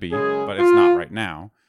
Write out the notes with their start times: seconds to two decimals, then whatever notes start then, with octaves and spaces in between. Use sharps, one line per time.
0.11 F#2 C#3 G#3 G#4
0.59 F4